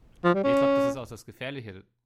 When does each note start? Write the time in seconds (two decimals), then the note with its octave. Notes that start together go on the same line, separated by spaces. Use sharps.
0.24 F3
0.34 G3
0.44 C#4